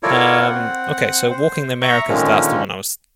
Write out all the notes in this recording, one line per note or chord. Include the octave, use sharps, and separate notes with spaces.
E4 F4 A4 A#4 C#5 D5
C4 F#5
C5
E5 A#5 C#6
A#2 D3 D#3 F3 G#3 C#4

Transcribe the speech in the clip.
Um, okay, so walking the Americas, that's the one I was